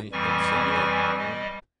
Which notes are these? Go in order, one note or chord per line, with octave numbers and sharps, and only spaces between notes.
F2 E3 G3 G#5 C#6
G3 D#5